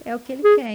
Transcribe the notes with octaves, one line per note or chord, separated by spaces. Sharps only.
G#4